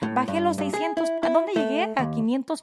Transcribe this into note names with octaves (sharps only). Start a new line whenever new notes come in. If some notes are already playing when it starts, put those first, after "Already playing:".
A2
G2
G2
G#4
E4
E4
A3
D#2